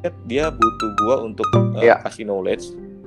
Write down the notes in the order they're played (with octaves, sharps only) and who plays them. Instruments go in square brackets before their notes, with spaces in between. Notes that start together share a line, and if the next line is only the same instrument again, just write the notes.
[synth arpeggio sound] E6
D#6
E6
D#6
D#6
A#2 G3 D6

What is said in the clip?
dia butuh gua untuk eh, Iya. kasih knowledge